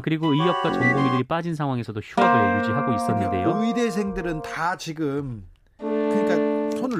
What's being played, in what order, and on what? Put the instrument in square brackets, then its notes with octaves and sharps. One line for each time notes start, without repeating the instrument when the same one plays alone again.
[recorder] B5
[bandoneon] F#4 G4 C#5
[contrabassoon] F#1
[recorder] B6
C6
[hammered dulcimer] A#3 C5
[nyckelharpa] A3 D4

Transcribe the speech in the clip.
그리고 의협과 전공의들이 빠진 상황에서도 휴학을 유지하고 있었는데요. 의대생들은 다 지금 그러니까 손을